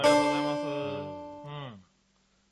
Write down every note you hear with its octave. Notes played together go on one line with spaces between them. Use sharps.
D4 C5